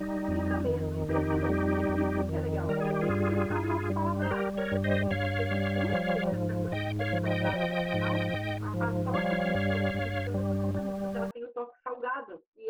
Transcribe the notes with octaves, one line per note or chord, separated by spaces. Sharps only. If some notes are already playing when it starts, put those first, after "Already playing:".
Already playing: G3 D#4
F2
D#3
F2 D#4 G4
G3
F2
D#3
G3 A#4
G#4
G4
F4 G#4
G2
G2
G3
C5
G3 G4 A#4
A#4 C#5
G2
C5 D#5
G2 C#5 F5
G3
F3
G#2
G#2 D#5 G5
C#5 F5
F3
D#5 G5
F3
G#2
G#2
F3
G3 C#5 F5
G2
G2
G3
G3